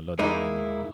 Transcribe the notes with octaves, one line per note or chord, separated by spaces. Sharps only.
G#3 A#3 D#4 E4